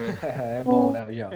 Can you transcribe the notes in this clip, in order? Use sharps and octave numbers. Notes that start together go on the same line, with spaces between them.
B3 C#4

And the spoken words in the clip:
é bom, né, já.